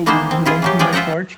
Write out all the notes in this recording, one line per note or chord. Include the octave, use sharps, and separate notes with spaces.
E3 G#3 A#3 B3 D#4 C5
C4
E4 F4 G#4
E3 F#3 G4
F3 G#3 G#4 D5 G5
F4 E5 F#5 G5 A#5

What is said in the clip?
um vilão um pouquinho mais forte,